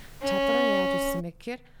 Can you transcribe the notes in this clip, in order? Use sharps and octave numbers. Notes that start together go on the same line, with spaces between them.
C#4